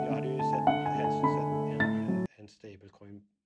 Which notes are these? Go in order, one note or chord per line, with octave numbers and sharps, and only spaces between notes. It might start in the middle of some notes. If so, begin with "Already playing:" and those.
Already playing: D3 A3 E5 F#5
D3
A3 A5
G#5
D3 F#5
G#5
A3
G#5
D3 B5
A3
A2 A6
F#3